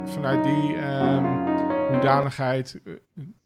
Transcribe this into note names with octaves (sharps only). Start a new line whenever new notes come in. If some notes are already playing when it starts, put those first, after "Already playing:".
Already playing: F#2 D#3 F#3 C#4
D#4
F#2 C#3 F#3 F#4
F4
D#4
C#4
C4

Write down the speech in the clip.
vanuit die um, hoedanigheid uh,